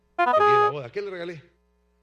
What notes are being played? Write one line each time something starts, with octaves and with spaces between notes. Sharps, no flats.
F4
B3
D#5
G#4